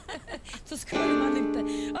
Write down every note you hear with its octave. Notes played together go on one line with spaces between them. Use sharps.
G#3 A3 D4 G4